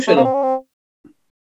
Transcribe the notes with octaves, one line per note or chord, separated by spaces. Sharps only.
A3
A#3
C4
C#4
C4